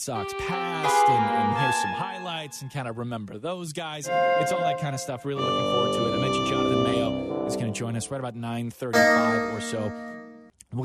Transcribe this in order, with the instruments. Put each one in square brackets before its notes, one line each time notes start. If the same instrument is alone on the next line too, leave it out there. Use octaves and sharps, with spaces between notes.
[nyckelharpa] G4
[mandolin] C4
F4 G#4 B4
[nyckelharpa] A#3
G#5 A5
[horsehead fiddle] C5 F5
[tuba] G1 [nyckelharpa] D5
[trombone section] C2 [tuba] G2
[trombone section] C2 D3
[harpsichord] A#3 D#4 D#5 A5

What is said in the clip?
Sox past and, and hear some highlights and kind of remember those guys. It's all that kind of stuff. Really looking forward to it. I mentioned Jonathan Mayo is going to join us right about 935 or so. We'll